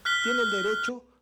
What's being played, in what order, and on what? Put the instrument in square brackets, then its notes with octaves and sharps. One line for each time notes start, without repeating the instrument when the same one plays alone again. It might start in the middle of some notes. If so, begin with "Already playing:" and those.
[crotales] F6 F#6 B6 G7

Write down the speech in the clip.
tiene el derecho